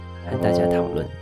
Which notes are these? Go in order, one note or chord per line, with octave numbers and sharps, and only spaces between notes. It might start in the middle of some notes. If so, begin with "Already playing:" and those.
F2
C3
F2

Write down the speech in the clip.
和大家讨论